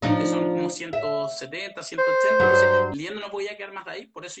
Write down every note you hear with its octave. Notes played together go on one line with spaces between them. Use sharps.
F3 D4 D#4
E5
C5
G2 F#3